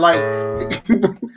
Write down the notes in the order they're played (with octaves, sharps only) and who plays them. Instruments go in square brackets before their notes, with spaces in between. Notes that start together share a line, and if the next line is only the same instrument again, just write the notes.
[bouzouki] A2 [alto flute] G#4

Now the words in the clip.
Like when